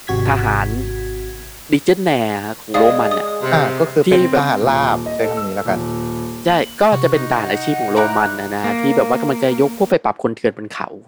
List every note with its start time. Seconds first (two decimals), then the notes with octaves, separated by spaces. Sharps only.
0.07 G#1 C3 F#4 G#6 B6
2.74 G#3 D5 F5 D#6
3.11 D#6
3.42 C3
4.12 C4
4.60 D#1
5.06 D#5
5.24 A4
5.37 E6
5.65 D#1
6.48 F#7
6.92 C3 F#4
7.15 D#4
7.45 F#5
7.96 D#4 E4 D5 A#5 F#6
8.64 A#3